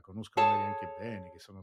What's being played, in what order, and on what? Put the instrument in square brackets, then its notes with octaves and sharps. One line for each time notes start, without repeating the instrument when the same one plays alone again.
[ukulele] G#4 A4 C#5 A5